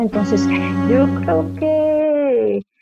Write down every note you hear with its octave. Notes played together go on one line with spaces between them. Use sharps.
G2 F#3 C#4